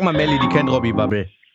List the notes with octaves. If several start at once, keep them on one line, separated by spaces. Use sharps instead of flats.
C#2 C#5
A#5
C3 F3 C4 C#6
C6
F2
C3 D#3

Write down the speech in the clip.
mal Melly, die kennt Robbie Bubble.